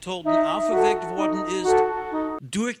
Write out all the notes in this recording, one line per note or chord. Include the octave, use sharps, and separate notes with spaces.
D#4 E5
F#4 A4
D#4
F#4 A4
D#4